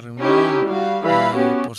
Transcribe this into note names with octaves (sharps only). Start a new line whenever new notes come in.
C#4 D#4 E4 G4
G3 F#4 F5
E3 G3 F5 B5
B3 C#4 F#4 G4